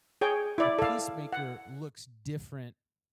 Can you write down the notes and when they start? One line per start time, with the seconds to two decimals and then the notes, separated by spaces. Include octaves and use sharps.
0.21 G#4 C#5 G5
0.58 E4 D5
0.79 A4 F5
1.33 F#5